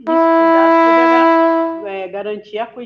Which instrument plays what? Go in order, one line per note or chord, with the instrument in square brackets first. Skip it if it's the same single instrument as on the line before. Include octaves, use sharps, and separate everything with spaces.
[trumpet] E4